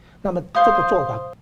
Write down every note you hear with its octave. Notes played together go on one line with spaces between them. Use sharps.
C5 F5 D#6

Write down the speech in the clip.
那么这个做法